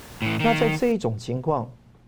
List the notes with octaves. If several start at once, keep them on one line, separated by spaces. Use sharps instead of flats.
A2 E3
D#3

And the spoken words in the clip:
那在这一种情况，